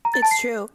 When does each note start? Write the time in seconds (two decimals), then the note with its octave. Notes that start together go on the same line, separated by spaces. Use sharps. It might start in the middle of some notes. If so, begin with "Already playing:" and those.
0.05 A#5
0.14 A6
0.22 A5
0.31 C7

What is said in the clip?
It's true.